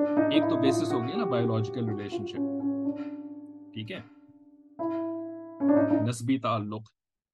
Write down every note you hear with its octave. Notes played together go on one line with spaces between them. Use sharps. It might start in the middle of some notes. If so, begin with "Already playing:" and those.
Already playing: D4
D#4
D#4
E4
F4
F#4
G4
F#4
F#4
F4
C#4
C#4
D4
E4
C#4
D4
D#4
D#4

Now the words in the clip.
ایک تو بیسس ہو گیا نا بایولوجیکل ریلیشن شپ ٹھیک ہے؟ نسبی تعلق۔